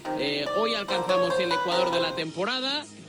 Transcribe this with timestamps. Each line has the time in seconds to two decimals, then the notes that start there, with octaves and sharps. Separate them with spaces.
0.05 C3 D#3
0.46 D5
0.88 D3 G3 A#3 C5
1.09 C#5
1.30 C5
1.51 B4
1.71 C3 F3 A#4
1.93 C5